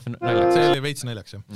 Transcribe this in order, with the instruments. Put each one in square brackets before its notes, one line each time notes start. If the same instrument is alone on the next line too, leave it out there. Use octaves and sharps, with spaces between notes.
[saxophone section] A#2 F3 C4 F4